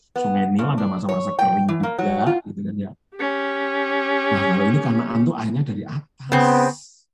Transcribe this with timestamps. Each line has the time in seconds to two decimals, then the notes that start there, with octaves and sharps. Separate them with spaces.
0.16 B3
0.59 G2
0.78 D4
1.09 C#5
1.39 G5
1.68 E3
1.83 A#3
1.98 F#3
2.26 F4
3.16 C#4 G4
6.32 C#3 B3 C4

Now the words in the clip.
Sungai Nil ada masa-masa kering juga gitu kan ya. Wah, kalau ini Kanaan tuh airnya dari atas.